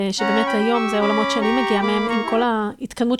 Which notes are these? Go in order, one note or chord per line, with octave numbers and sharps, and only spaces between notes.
C#4 F#5 A#5
C#6
G5 B5
G4
C#6 E6
C#4 B5 D6
G4 A#5 C#6
A#3 B5 D6
A#5 C#6
E4 G4